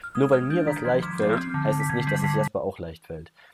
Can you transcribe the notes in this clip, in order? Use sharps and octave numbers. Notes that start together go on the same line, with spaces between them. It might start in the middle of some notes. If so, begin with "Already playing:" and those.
F6
G#3 D#6
G#3 F6
D4 G6
D#3 B6
F3 G#6
F3 D6
C4
F6
C4 G6
D3
D3
B6
D3 G#6
C7
G3 B6
D3 B6